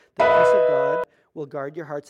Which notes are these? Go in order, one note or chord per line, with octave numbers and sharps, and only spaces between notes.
B4 D#5 E5 B5